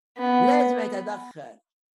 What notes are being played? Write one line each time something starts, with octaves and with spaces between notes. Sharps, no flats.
B3